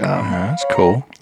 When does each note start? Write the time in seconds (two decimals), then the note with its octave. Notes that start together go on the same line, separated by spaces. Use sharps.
0.16 B5
0.33 F5
0.61 C#5
0.75 A#5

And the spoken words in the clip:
Um, Yeah, that's cool.